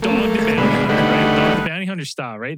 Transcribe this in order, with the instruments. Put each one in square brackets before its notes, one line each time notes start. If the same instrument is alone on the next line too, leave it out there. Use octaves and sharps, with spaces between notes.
[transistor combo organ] A3 A#3
B2 D3 G#3 B4
D3 G3 A3 D#4 B4 F#5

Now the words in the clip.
Dog the Bounty Hunter, right? Dog the Bounty Hunter style, right?